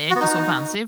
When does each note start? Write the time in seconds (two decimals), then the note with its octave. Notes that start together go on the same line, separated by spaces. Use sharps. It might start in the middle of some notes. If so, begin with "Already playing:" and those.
0.10 F#4
0.15 B3
0.21 D#4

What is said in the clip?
er ikke så fancy,